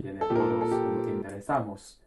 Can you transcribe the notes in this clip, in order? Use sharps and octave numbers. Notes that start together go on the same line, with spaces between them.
A4
A#2 F3 G4
A#4
A4
A#4
A4
G4